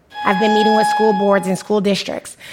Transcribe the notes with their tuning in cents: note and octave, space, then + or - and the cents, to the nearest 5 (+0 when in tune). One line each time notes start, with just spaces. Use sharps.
G#5 +15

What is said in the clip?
I've been meeting with school boards and school districts